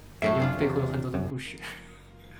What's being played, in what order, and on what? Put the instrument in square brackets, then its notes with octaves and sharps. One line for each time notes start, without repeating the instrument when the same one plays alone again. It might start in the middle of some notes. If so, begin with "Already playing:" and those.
[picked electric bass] F#2 [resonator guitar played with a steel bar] A2 A4 E5
[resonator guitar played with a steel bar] G#3 D4 F4
[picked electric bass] E2 C3
G1 C2 F#2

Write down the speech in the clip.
感觉背后有很多的故事。